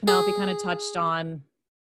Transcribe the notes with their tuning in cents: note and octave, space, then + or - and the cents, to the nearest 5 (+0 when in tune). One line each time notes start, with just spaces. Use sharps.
G#4 -10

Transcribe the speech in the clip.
Penelope kind of touched on,